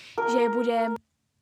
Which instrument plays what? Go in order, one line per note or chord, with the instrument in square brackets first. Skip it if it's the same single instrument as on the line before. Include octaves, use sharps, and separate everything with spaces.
[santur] A#4